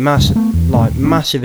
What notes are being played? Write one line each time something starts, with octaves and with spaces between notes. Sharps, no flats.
F1 C#2 G2
A3 B3
E2
G2 A#2 C#3 A3
D#1
A1 C#4